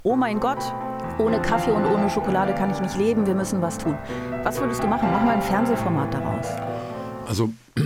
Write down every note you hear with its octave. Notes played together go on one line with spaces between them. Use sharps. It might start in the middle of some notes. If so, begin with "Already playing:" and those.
B2
A3 C4
B2 G5 B5
A3 C4
E2
D3 F3 C4
E2 F5 A5
D3 F3 C4
A5
D2 E5 G5
D3 G3 B3
D2 D5 F5
D3 G3 B3
G2
E3 A3 C4
G2
E3 A3 C4
C2 E5
B2 B3
C2 E5
B2 B3
D2 E5 G5
C3 G3 C4 F5 A5
G5 B5
D2 F5 A5
C3 G3 C4
A2 E5 G5
E3 B3
A2 E5
E5
E3 B3 D5 F5
E5 G5
B2 D5 F5
A3 C4